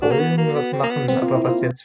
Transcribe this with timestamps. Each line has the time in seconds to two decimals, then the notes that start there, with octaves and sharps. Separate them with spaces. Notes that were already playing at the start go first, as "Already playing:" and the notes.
0.02 D4 F#4
0.11 A#3
0.19 B3
0.38 A#3
0.55 B3
0.73 C4
0.83 A#3
0.91 B3
1.08 B3 C4
1.22 A#3 F4
1.35 E4
1.44 A#3 F4